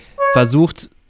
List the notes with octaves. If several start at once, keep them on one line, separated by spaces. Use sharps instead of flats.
C#5